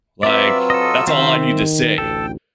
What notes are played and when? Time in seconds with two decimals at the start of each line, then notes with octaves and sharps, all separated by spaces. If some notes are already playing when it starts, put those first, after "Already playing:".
0.23 F#3 C4 F4 B4 D5 E5 E6
0.70 A4 D#5
1.08 D#3 C4 C5 E5
1.98 A1 D2 A4 G5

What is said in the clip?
Like, that's all I need to say.